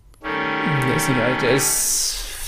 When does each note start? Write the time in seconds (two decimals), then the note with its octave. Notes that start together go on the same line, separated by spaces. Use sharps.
0.23 D#3 G3 A3 C#4